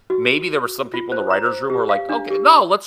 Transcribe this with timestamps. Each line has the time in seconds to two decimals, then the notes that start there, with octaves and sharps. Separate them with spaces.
0.10 F#4
0.94 F4
1.12 C5
1.30 A#5
1.46 C5
1.70 G4
1.89 F5
2.09 D4
2.30 G4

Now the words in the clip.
maybe there were some people in the writers' room who are like, okay, no, let's